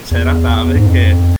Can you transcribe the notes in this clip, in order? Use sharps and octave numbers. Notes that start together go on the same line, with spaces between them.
E2
E2
G#2
F2